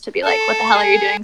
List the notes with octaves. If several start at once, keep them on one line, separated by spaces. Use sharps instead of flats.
A4
G#4